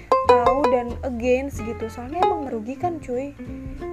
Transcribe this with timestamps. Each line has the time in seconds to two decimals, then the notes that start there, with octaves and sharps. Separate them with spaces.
0.12 C5
0.29 B4
0.46 C5
0.64 B4
2.22 G#4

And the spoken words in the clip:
tahu dan against gitu. Soalnya emang merugikan cuy.